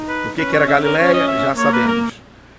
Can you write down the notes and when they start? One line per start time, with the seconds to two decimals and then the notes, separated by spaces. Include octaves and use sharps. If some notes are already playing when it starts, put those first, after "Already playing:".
Already playing: D#4
0.09 B4
0.38 C#4 B4
0.53 C#5
0.68 E5
0.84 A#4
0.98 C#4 C#5
1.13 D#5
1.28 E5
1.58 A#3 C#5
1.73 B4
1.88 A#4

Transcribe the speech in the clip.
Por que, que era Galiléia? Já sabemos.